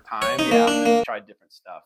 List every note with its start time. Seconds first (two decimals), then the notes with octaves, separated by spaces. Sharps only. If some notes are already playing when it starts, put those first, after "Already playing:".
0.22 C#5
0.39 D#4
0.51 A#3
0.67 D4
0.86 A#3